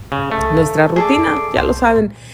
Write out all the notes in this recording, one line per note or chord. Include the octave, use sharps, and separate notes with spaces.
C#3
A3
G#4 A4 D5
C5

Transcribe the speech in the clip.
Nuestra rutina, ya lo saben,